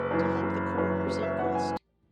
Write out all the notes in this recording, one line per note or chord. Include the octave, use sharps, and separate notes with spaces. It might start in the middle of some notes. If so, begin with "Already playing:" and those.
Already playing: F#1 B4
F#2 E3
F#1
F#2 E3
F#1
E5
F#2 E3 F#5
G#5